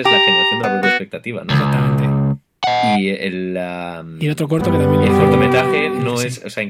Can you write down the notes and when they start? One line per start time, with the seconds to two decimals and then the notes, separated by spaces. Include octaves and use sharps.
0.05 G4 A#5
0.63 B3
0.83 B3 F#4
1.50 C#2
2.64 D#5 F#5
4.58 F#2 G3 B3
5.06 G4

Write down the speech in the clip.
es la generación de la propia expectativa, ¿no? Exactamente. Y el, Y el otro corto que también lo el cortometraje el- no es, o sea, en